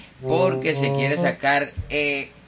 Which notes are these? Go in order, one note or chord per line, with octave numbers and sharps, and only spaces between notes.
C3
C#3
F3